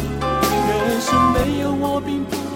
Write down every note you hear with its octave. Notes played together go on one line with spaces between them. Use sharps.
C4 D5
G#4
C4
F4 D5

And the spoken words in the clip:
人生没有我并不